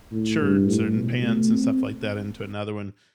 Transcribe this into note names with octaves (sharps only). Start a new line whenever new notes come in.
A2
G2
A2
B2
A3
C4